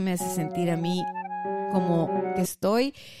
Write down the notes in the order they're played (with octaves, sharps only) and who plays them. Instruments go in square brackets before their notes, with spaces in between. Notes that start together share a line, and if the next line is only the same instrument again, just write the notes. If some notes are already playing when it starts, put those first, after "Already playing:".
[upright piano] F#3 [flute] G#5
[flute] F#5
F5
F#5
G#5
G#5
A5
G5
G#5
[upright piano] G3
F#3
[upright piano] G3 [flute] G#5
[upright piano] F#3
[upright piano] G3 [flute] F#5